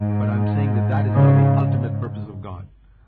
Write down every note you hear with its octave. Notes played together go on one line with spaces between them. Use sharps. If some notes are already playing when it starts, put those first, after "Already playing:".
Already playing: G#2
C#3